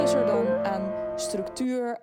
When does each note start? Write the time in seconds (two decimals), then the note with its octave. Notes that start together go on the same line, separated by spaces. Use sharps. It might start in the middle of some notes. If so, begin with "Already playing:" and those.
Already playing: A2 F3 A3 D5
0.34 A#4
0.45 C5
0.57 D5
0.68 D#5